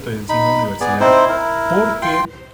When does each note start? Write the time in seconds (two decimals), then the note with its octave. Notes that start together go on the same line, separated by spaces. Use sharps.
0.29 D#4 B5
0.80 B3 G#4 D5
1.00 C4 D#4 E4 C5
1.29 E4 A#4
2.02 F4 G5 C6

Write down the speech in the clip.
Toyancingo Universidad porque